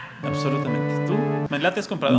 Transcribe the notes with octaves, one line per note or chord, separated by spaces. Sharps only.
D3 C#5
D3 B4
A3 G#4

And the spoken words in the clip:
Absolutamente. ¿Tú? ¿Melate has comprado?